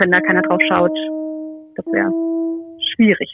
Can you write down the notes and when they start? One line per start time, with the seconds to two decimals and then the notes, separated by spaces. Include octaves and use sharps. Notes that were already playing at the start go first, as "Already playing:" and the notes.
0.14 D#4
1.87 E4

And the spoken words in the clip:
wenn da keiner drauf schaut, das wäre schwierig,